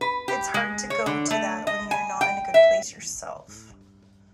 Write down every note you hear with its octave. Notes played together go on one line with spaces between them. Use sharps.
B4
G4
G#3
C#5
D3
A3
D#5
G#5
G5
E5